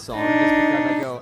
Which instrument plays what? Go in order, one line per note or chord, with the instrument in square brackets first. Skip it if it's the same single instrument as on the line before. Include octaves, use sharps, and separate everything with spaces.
[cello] D4 D#4